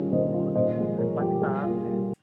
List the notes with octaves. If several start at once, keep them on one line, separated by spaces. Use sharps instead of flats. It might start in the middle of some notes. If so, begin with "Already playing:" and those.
Already playing: D#3 G3 C#4 F4 G#4
D#3 C5 D#5
G3 C#4 F4
A#2 C5 D#5
F3 G#3
A#2 A#4 C#5
F3 G#3 G4 A#4
G3 G#4
A#3 F4
G3